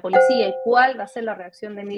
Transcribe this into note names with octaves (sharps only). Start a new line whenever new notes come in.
C5 F#5 G5